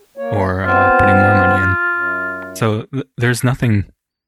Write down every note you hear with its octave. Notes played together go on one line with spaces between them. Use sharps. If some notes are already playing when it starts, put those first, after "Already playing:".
A#3 C#5
B3 C4 F4 C5
F#2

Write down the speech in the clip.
or uh, putting more money in. So th- there's nothing